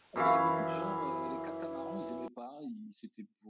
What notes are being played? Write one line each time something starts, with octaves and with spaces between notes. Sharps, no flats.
F#2 E3 E4 F5